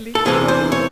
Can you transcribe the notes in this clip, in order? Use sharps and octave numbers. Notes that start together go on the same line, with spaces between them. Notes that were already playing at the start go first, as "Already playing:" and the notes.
A4
E2 C3 E3 G#4
C5
C#5